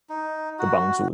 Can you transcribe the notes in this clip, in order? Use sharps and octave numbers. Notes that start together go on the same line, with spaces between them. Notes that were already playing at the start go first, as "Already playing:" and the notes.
D#4
F#4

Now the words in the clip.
的帮助。